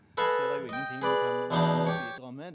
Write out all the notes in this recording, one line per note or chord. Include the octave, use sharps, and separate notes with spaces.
A4 B4 D#5 F5 G#5 A5
D#5 G5
G#4 B4 D5
E2 B2 E3 B3 D4 D#4
G4 C#5